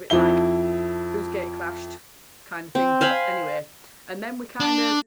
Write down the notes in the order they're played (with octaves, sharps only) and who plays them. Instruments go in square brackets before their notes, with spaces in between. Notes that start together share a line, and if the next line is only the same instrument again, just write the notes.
[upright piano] F2 F3 E4 G7
[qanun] C4
C5 F5 G#5 B5
[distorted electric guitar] D4